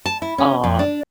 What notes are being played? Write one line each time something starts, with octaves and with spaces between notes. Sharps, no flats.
A5
E4
C#4
F2
D4